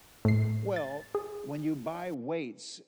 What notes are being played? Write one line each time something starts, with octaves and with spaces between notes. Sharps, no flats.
A2 C7
A6
G#4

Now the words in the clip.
Well, when you buy weights,